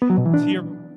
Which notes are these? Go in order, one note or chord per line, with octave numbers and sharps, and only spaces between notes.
B3
F#3
B2
E3
D4